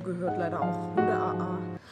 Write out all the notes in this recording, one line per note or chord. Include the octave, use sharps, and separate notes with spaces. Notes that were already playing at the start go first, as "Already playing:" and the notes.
Already playing: A#2 F#3
G#2 F#5
F3 F5
G#2 F#4
F3